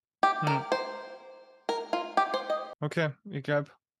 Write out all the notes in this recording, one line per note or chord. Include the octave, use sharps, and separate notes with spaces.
G4
A#4
C5
A#4
F4
G4
C5
D#5